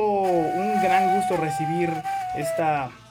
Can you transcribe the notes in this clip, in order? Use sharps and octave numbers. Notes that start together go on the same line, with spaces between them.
G5
F#5
A5
G5
F#5
G5
F#5
F#5
E5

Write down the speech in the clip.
un gran gusto recibir esta